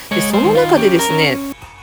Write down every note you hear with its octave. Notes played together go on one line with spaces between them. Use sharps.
G#3 C#5
C5
D#3
F4
C#4 G4
A#4
C#4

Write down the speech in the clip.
で、その中でですね、